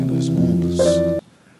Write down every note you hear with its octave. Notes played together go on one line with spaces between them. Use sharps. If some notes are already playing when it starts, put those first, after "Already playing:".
Already playing: C3
E3
F2
F2
C5
E3 D5